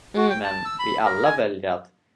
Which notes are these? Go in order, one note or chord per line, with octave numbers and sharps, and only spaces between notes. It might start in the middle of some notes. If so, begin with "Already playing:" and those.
F#4
G5
A5
E6
B5
A#4
G#5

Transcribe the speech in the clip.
Mm. Men vi alla väljer att